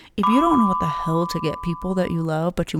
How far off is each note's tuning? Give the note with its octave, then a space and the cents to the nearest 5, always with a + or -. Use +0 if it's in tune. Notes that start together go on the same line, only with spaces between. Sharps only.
B5 +25 D6 +0